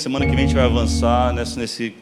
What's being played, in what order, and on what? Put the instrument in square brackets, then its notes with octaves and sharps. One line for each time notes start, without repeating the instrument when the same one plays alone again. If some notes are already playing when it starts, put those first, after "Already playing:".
[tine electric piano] G1 D#2 A#3 C#4 C#7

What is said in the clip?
Semana que vem a gente vai avançar nesse,